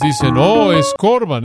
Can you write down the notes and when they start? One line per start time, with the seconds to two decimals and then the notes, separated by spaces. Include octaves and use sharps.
0.01 G#5
0.20 D#2
0.55 D4
0.74 C#5